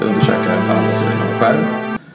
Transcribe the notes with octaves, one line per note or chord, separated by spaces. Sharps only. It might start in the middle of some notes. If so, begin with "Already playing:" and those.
Already playing: A2 A3 G4
E4
B2 A3 G4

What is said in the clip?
undersökaren på andra sidan av en skärm